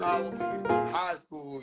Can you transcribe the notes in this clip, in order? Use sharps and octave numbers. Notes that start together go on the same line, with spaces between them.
F4
G3 G4
A#3
F4
G3
A#4
A#2 F4 G#4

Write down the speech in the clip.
following you since high school.